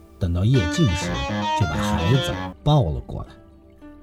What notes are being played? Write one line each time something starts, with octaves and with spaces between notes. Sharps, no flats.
D4
D5
D4
F2
C#4
G#2
D#4
F5
G#2
E3
F3
F#2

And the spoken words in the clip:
等到夜静时，就把孩子抱了过来。